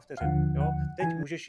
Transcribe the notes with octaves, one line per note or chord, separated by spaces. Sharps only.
F5
D#2 D3 F3 F#5
F#5
E3 G#5